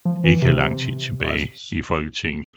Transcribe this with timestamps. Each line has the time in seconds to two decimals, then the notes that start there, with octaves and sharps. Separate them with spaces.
0.05 F3
0.24 E3
0.42 C3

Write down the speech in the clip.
ikke have lang tid tilbage i Folketinget.